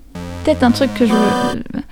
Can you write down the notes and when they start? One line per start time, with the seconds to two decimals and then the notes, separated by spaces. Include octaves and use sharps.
0.15 F2
0.69 G#2
1.09 F#3 B3 D5 G6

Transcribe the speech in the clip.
Peut-être un truc que je veux...